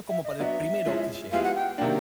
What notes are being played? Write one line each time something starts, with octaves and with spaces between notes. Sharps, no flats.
E5
D#5
F#3 B3 D4 F#4 E5 F5
F3 G#3 C#4 E4
F3 G#3 B3 E4 G4 F5
F#5
G5
C3 D#3 F#3 A#3 D4 G5